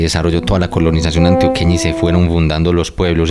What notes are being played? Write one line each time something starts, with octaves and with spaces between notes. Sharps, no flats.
B3
B3
C4
E4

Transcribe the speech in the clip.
desarrolló toda la colonización antioqueña y se fueron fundando los pueblos.